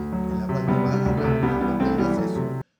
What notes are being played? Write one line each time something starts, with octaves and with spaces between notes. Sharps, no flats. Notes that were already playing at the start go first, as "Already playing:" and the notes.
Already playing: D2
F#3
F#3
C3
C3 G3 B3
C3
G3
D2
A3
C3
C2 G3 B3
E3 G3 B3
C2 A3 C4
E3 G3 B3
F#3 A3
C3